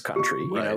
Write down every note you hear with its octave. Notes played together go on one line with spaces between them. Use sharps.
G4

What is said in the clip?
country. You know,